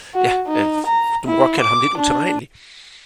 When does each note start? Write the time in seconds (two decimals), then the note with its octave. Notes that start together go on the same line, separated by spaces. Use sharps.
0.14 F#4
0.47 D#4
0.86 A#5
1.27 E4
1.60 D6
1.98 D4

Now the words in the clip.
ja, øh, du må godt kalde ham lidt uterrenelig.